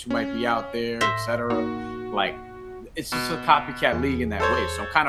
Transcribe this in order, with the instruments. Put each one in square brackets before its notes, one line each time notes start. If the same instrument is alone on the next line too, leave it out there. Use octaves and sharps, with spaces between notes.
[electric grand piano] C#4
[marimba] A2 [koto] C5 E5 [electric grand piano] A#6
[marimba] A#3 D#4 A#4 [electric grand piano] F#4
[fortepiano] B2
[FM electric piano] E2 G#4
[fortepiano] A4 C5 C#5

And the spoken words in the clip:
who might be out there, etc. Like it's just a copycat league in that way. So I'm kind